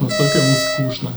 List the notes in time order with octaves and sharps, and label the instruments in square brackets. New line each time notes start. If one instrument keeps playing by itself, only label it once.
[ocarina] D#5 [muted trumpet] E5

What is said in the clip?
настолько ему скучно.